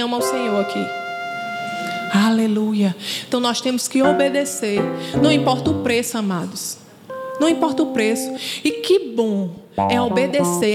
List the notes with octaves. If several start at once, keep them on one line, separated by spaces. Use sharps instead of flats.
G4 C5 E5 F5
F#3 F5 F#6
E3 C4 G4
C#3 B3 D4
G2
C5
C4
A#4
G2
F#3
F3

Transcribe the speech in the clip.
ama o Senhor aqui? Aleluia. Então nós temos que obedecer. Não importa o preço, amados. Não importa o preço. E que bom é obedecer